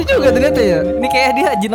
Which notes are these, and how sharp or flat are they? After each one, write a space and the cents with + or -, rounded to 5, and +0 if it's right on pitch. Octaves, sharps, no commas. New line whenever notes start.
D4 +25 G4 +0 C5 +0
F5 -40 G#5 +0